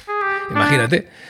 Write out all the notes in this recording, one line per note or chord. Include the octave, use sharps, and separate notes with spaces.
G#4
G4
D4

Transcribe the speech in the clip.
imagínate,